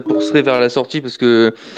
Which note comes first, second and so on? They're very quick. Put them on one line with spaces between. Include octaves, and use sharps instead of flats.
D#4 G#4 D5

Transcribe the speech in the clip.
pousserait vers la sortie parce que